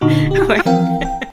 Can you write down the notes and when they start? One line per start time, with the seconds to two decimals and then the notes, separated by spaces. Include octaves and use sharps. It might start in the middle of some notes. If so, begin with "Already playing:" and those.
0.01 A#2 D3 D#4 F#4
0.31 G4
0.65 E3 F3 C4 A#4 F5 G5
1.05 G5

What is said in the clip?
Ouais.